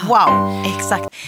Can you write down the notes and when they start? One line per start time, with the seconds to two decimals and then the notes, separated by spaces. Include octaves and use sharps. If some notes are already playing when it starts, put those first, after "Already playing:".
0.27 G2 G3 D4 C6